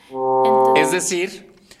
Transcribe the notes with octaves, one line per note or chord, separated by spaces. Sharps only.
C3